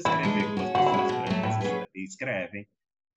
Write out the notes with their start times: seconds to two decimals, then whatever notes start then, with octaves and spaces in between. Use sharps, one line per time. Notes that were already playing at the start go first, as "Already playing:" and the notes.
0.05 E3 E4
0.23 G#3 D4
0.40 G#3
0.57 C#4 F#4
0.75 D3 F#4
0.86 E4
0.92 G#3 C#4
0.99 F#4
1.09 B2
1.26 F#3 A3
1.43 A2 E4
1.61 F#3 C#4 G#4 B4